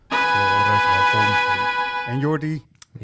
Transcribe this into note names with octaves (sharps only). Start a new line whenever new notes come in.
B4 G#5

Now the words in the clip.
Floris, welkom. Hey. En Jordi, yes.